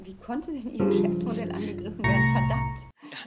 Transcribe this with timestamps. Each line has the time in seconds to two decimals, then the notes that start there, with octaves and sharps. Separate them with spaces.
0.80 G2 C#3 F3
2.04 C2 A2 A#5 C#6 C#7